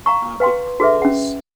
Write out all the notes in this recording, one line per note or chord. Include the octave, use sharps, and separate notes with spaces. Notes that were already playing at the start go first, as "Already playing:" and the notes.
F5 A#5 C#6
B4 F5 G5 C6
F#4 G#4 B4 E5
C#4 F#5